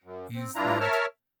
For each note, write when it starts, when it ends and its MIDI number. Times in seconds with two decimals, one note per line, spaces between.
0.04 0.27 42
0.35 0.51 60
0.55 0.78 43
0.55 0.78 62
0.55 0.78 64
0.55 0.78 65
0.55 0.78 82
0.80 1.06 70
0.80 1.06 73
0.80 1.06 76
0.80 1.06 81
0.80 1.06 89